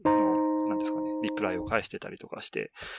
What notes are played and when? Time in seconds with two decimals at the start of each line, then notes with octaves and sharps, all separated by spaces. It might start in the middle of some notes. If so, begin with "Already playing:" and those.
0.05 D#4 C5 A#5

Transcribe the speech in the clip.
の、なんですかね、リプライを返してたりとかして、